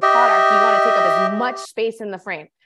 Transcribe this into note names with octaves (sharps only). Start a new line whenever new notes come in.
G4 D#5 E5